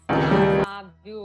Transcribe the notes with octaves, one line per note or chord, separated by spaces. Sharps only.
C#2 C3 D#3
G3